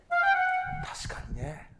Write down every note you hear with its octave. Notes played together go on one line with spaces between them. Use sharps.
F5
G5
F#5